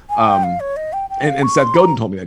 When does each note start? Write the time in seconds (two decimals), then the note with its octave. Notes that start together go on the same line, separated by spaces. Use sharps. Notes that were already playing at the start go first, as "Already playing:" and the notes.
0.10 G#5
0.26 G5
0.44 F5
0.60 C#5
0.76 D#5
0.93 G5
1.10 G5
1.26 F5
1.43 C#6
1.59 C6
1.75 A#5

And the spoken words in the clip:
Um, and, and Seth Godin told me that.